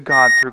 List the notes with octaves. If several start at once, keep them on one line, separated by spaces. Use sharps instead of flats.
A#6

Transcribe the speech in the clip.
God through